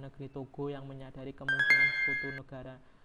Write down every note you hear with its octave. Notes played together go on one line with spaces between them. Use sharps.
G6
G#6
C7